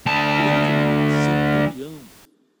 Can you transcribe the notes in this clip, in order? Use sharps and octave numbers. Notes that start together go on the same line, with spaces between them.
D2 A5